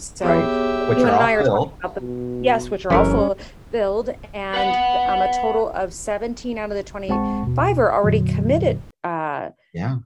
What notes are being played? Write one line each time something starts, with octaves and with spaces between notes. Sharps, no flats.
B3 G4 G#4 C#5 E5
B2
G1 E3 F3 G3 A3 C#4 A#4
B4 F#5
A#1 G#3 C4 F#5 A5 C#6
D#2 B2
F2 A#2 D3 F#3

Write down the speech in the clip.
So Right. Which you are and all I are talking filled. about them. Yes, which are all fulfilled, and um, a total of 17 out of the 25 are already committed. Uh, yeah.